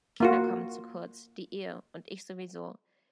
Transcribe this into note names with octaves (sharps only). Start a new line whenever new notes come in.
A#3 F4 F#4